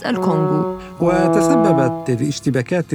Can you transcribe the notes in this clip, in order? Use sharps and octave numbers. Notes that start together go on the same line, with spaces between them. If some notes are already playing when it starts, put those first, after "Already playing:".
F#3
E3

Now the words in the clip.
الكونغو. وتسببت الاشتباكات